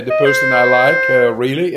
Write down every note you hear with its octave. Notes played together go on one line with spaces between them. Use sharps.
D#5
C5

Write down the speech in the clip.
the person I like, uh, really?